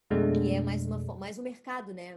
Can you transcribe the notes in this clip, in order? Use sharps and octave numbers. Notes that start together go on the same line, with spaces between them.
F2 B2 G#3 A3 D4